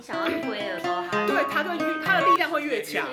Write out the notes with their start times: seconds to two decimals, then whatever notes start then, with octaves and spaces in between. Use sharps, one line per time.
0.13 E4
0.43 C4
0.60 E4
0.84 F4
1.12 G#3
1.30 C#4
1.51 G#3
1.80 D#4
2.06 F3
2.20 C#5